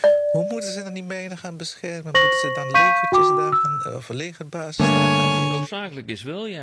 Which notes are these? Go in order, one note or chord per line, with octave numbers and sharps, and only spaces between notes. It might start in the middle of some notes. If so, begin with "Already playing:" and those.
D5
C5 C#6 A#6 F#7
F5 C#6 G6 B6 D#7
F#4 G5 D6
E6
G2 D3 A3 A#3 C#5 G#5